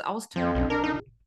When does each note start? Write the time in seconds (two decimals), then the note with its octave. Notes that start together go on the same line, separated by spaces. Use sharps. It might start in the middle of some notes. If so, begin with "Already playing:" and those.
0.36 F2 F3
0.55 B1
0.70 D4 A#4
0.84 D#4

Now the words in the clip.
austarieren kann?